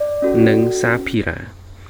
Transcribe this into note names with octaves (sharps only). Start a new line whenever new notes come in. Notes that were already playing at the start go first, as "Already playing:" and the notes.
Already playing: D5
C#4 F#4 A4